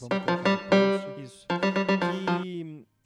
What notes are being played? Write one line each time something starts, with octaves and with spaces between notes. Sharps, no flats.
G3
F3
G3
G3
F3
G3
G3
G3
F3
F3